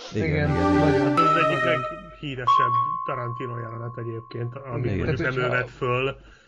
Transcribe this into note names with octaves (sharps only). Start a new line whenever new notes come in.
D4 G4
D#5 E6
C6 C#6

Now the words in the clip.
Igen, igen, igen. igen. Nagyon, Hát az az egyik nagyon. leghíresebb Tarantino jelenet egyébként, amit Igen. mondjuk Tehát, nem ő vett föl,